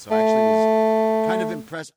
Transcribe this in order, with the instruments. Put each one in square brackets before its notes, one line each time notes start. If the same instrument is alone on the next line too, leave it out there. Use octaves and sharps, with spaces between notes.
[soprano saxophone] A3